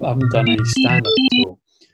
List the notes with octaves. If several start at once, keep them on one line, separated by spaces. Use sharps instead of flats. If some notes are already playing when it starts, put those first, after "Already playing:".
A#2
C3
A#3
A#2
C4
E3
A4
C4
B3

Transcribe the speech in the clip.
I haven't done any stand up at all.